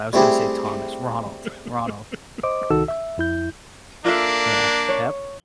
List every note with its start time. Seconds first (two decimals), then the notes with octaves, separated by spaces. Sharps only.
0.13 G3 A3 C4 E4 G4 G#4
2.43 C5 D#5 D6
2.70 C2 D#3 D#4 F#4 A4 E6
2.88 E5
3.18 F2 E4 G6
4.05 A#3 D4 F4 A4 E5
4.89 C#5